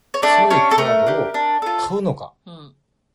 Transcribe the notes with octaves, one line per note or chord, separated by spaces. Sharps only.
C#5
A3 D4 D5
C#4 D4 G4 C#5
A4
A3 A#4
D4 G4
D4
F4 A4